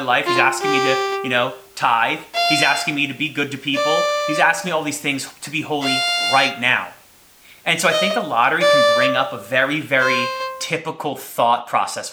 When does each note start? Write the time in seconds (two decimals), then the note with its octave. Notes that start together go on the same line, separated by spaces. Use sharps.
0.26 F4
0.61 G4
2.34 F5
3.74 D5
5.82 F5
7.91 D#5
8.61 D5
10.00 C5